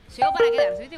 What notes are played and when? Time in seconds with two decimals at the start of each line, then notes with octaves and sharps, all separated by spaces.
0.22 G5
0.40 A#4
0.58 D5